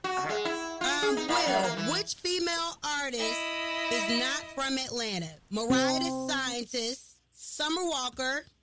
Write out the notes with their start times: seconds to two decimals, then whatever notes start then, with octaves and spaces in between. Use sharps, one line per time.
0.04 F#4
0.29 G#3
0.45 E4
0.81 F4
1.02 G#4
1.17 D#4
1.29 A#2
1.46 F#2
1.63 A#3
1.77 E3
3.18 E4 D#5
5.70 C4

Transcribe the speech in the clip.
Um, Will, which female artist is not from Atlanta? Mariah the Scientist, Summer Walker,